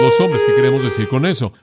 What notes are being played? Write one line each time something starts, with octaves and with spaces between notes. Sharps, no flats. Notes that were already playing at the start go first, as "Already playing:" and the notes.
Already playing: A#4
G#4
G4